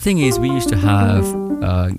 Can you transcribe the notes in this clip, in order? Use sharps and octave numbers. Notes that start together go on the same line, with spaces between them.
G4
F4
F4
D4
D4
A#3
G3
G3
D4